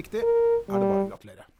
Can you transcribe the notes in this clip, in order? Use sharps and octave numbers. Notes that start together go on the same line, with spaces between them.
A#4
G3